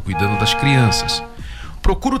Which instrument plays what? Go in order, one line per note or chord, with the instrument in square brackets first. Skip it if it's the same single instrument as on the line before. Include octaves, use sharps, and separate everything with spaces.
[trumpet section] A#3 [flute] G#5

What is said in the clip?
cuidando das crianças. Procuro